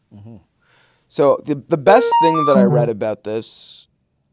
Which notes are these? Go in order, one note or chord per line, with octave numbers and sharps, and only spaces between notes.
A#4
A#5
D6
G3
D3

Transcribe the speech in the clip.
Mm-hmm. So the the best thing that I read about this,